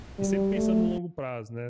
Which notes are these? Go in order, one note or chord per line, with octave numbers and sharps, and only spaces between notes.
G3
A3